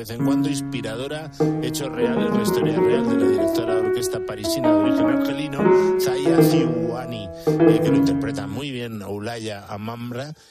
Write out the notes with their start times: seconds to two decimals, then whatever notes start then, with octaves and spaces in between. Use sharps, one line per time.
0.19 C#3
1.40 D#3
1.97 B3
2.02 A#3
2.16 G#3
2.32 G#3
2.47 F#3
2.62 D#3
2.77 F#3
2.92 A#3
3.07 C#4
3.22 F#4
3.38 E4
3.53 E4
3.68 F#4
3.83 F#4
4.44 E4
4.64 D#4
4.83 C#4
4.98 D#4
5.04 C#4
5.59 G#3
5.65 F#3
6.25 E3
6.38 D#3
6.51 E3
7.47 D#3
7.60 E3
7.67 D#3
7.87 C#3